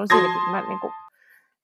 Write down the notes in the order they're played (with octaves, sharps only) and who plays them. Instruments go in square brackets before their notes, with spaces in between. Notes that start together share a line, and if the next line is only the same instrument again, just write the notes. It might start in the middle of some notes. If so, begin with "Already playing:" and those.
[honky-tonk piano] A5 C6 D#6 G#6 A#6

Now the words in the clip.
on siinäkin, mä niin kuin,